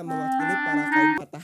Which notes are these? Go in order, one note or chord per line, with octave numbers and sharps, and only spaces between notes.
C4
D4
D4
D#4